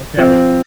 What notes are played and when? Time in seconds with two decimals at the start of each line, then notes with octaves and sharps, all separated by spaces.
0.17 F3 C4